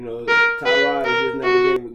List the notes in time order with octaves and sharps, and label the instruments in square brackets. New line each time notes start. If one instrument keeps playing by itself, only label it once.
[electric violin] A#4
B4
A#4
F#4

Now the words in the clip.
know Tyrod has just never gave